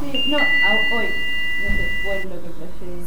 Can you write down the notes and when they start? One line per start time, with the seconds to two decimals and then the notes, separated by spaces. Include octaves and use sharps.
0.15 F7
0.38 B6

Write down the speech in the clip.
Sí, no, a- hoy. No sé, fue lo que.